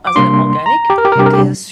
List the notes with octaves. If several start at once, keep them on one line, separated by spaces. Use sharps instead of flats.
D6
C3 G3 A#3 D4 C6
A#5
G4
A#4
G4
A#4
C3 G3 D4 G4
A#4
G4